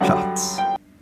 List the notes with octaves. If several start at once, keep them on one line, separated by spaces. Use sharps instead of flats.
F#2 D3 G3 F#5
G5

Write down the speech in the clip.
plats,